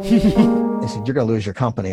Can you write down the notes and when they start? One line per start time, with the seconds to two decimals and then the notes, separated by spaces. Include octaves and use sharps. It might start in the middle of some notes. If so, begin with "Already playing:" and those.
Already playing: G3
0.35 G#3 A#3